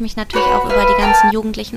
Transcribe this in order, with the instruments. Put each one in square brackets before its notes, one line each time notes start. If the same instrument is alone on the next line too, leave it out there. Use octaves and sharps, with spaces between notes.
[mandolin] F#4 B4 C#5 F#6
B4 E5 F5
A#3 G5 A5 F6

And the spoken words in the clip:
mich natürlich auch über die ganzen Jugendlichen